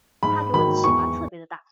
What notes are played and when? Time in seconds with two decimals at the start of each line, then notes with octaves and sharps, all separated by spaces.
0.23 G#2 B5
0.53 D#3 F#3 B5
0.84 E2 C#6